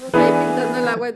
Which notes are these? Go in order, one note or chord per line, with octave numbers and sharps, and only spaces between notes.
E3 B3 D4 G#4 B4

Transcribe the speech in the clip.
ahí pintando el agua.